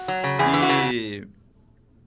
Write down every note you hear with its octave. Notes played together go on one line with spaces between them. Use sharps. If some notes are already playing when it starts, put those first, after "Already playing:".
Already playing: F#4
F#3
C#3
E2 G#4
E3
F#4
C#3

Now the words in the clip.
e